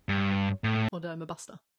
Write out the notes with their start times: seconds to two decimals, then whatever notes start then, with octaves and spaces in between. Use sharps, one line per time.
0.09 G2
0.64 A2